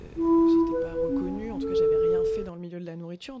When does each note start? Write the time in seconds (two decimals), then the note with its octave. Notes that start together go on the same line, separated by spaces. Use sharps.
0.17 E4
0.72 B4
1.08 C#4
1.61 A4